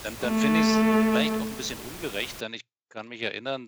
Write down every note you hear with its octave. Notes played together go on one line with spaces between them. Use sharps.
A3